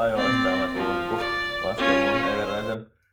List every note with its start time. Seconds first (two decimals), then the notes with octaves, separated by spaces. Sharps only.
0.16 C4 D5
0.76 F3
1.18 D5
1.78 C#4 F4
2.22 C5